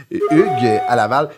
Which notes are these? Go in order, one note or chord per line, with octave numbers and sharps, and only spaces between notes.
G#4
F5
G4
F#5